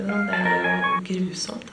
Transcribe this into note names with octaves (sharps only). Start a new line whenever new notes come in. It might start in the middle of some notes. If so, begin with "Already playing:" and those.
F5
A5
A#4
G#5
C#6